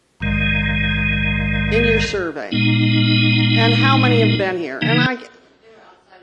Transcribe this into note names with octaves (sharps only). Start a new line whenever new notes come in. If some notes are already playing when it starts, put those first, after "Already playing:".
A#1 G#2 D#3 G#3
A#2 G#3 B3 D#4
C#3 E3 A#3 D#4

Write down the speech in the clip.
in your survey? And how many have been here? And I,